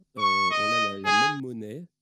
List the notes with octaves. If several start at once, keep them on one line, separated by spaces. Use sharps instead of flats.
C#6
D#5
G#4